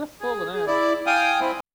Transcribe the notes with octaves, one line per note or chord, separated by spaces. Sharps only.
G#4
G#4
E4 D5
F5 G5 G#5 D#6
C4 E4